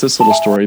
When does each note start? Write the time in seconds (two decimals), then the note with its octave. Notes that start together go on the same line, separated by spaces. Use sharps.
0.20 A5
0.30 E5 G#5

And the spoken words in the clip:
this little story,